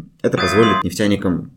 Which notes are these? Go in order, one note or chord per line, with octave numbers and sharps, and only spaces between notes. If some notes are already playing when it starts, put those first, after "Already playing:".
F#3 E4 F4 D#6 G6 A6
C6 D#6